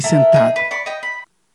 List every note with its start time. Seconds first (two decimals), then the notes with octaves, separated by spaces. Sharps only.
0.04 E4 A4 A#4
0.34 D#4 G#4
0.56 B4
0.71 D5 B5 C#6
0.86 D#5 G5
1.03 B5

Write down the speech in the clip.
sentado.